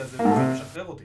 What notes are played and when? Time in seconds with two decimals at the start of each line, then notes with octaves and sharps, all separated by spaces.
0.19 A#3
0.25 G#2
0.31 A3
0.36 C3